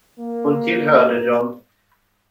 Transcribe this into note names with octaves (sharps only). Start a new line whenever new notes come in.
A#3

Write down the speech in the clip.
Hon tillhörde de